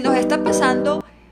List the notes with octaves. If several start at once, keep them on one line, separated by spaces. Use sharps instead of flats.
G3 B3 D#4 G4
G3 B3 D#4 G4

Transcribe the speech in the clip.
nos está pasando,